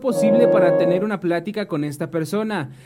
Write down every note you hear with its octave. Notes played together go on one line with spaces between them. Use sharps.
D#3 F3 C4 F4 C#5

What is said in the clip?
posible para tener una plática con esta persona.